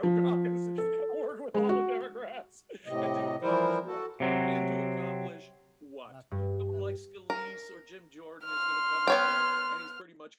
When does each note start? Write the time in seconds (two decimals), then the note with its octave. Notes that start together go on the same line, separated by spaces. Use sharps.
0.03 F3
0.78 A4
1.54 G#3
1.69 F#4
2.86 A2 C3 D#5
3.42 E3 F3 G3 E4 A#4 C5
3.86 F#4 A4
4.20 C3 F#3 C4
6.31 G2
7.30 A#4
8.45 C6 F6
9.07 B3 C#5 G5